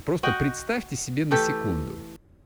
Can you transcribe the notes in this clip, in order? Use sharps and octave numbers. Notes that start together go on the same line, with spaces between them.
F#4 D#5 F#5 G5
E3 A3 G4 A4